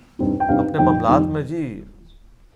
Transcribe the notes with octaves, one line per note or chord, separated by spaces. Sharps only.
G2 G3 C4 D#4
G5
G2 G3 C4 D#4 F5
F2 D#3 G3 G5
F2 D#3 G3